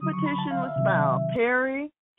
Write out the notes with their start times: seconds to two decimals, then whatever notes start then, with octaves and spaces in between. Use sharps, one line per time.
0.01 D3 F#3 D#6
0.13 C#6
0.26 B5
0.38 A5
0.51 F5
0.63 E5
0.76 C3 D#3 F#3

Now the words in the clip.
petition was filed, Perry